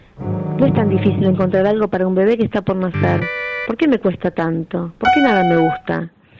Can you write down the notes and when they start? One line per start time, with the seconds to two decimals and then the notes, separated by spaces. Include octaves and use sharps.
0.19 G#2 D3 D#3 F#3
2.94 G2 D3
3.22 B4 D5
5.05 F#5